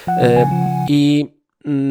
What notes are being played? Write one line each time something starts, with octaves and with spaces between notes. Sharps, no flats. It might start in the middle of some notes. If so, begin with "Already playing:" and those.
F3 F#5
C#3
C#3 G#5
F3
F3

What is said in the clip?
E, I Mm,